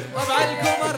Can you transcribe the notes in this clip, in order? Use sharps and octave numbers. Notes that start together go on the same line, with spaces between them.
C5
A4 B4
F5
G5